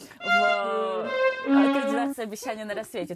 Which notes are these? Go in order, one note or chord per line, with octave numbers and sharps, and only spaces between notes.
F5
A3
C5
C#4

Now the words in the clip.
в э, координации обещания на рассвете.